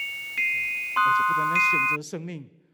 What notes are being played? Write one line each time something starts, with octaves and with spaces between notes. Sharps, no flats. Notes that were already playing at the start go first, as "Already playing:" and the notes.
Already playing: C#7 F7
C7 D#7
C6 D#6 F#6
C7 D#7